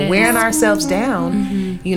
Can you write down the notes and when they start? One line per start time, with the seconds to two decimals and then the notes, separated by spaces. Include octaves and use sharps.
0.17 E4
0.50 D#4
0.83 C#4
1.17 C4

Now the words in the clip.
the wearing is. ourselves down. Mm-hmm. You